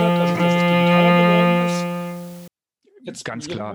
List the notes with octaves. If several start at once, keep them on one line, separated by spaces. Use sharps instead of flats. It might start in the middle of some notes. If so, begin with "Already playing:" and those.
Already playing: F3
F3